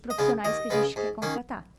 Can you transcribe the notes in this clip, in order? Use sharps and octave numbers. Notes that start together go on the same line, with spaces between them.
D#5
C#3 G#3 B3
D#2 D#5
C#3 G#3 B3
G#2
D#3 A#3 C#4